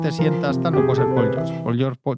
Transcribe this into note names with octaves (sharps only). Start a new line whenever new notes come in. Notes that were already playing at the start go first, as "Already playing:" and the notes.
Already playing: E3
F3 A#4
C3
G4
C3 G#4
A4
C3 C5
B4
E3 E5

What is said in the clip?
te sientas, tal, no puede ser Paul George. Paul George